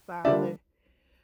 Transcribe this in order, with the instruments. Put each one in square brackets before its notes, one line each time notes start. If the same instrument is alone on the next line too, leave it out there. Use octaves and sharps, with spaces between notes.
[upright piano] D3 G3 A#3 D4 F4 D5 E5